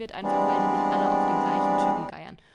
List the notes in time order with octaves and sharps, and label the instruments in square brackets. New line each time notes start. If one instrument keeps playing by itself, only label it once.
[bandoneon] E3 G3 G#3 B3 C4 D4